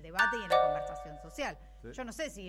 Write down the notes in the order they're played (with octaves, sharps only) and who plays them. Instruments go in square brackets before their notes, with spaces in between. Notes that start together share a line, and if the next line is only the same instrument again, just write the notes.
[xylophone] A#5 D6 F#6 G6 A6
C5 D5 D#5 F#5 D6